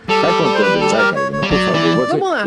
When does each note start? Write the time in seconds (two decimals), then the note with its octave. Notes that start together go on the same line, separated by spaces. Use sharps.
0.09 G3 A4
0.27 A4
0.44 A4
0.55 C5
0.62 B4
0.80 A4
0.97 A#4
1.15 C#5
1.32 C#5
1.43 G3
1.51 F#3 D5
1.75 E3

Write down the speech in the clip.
Vai contando aí, vai, Carolina, por favor. Você, Vamos lá.